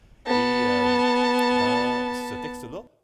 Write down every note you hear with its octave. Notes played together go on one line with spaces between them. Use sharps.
B3 A5